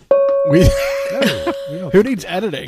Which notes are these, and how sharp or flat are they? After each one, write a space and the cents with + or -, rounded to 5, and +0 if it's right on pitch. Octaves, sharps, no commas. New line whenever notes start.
C#5 -5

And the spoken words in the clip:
We no. who needs editing?